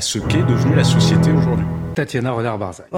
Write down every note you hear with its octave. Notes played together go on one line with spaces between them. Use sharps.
G#1 E2 B2 E3 G#3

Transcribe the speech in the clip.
ce qu'est devenue la société aujourd'hui. Tatiana Renard-Barzac.